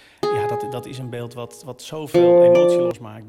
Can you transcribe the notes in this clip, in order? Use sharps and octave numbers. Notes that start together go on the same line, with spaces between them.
G#4
F3
D5